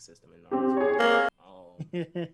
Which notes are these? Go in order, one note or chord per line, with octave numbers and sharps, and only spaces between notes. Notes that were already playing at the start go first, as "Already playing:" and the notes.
C4 G4
G#4 C#5
A#3